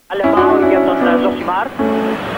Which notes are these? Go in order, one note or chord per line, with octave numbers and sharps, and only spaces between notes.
C#4 E4
D4 F#4
D4 F#4
C#4 E4
C#4 E4
B3 D4
A3 C#4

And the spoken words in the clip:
Αλεμάο για τον ε, Ζοσιμάρ.